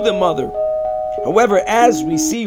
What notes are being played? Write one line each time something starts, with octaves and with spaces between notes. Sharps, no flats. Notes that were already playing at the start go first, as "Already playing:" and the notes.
Already playing: G#4 D#5
F#5
D#5
F#5
G#4
F#5
D#4
D#4